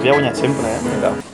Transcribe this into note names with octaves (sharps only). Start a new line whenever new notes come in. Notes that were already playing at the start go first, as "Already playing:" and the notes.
Already playing: C#3 E3 A3
F#2 G#6 B6
C#3 E3 A3
E2
C#3 G#3 B3